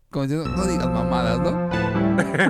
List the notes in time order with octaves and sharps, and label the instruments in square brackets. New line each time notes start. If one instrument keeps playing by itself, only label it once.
[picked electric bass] E1 B1 [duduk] F3 [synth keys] E6
[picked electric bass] D1 A2 [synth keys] B4 F#5 A5
[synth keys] G3 C#4 E4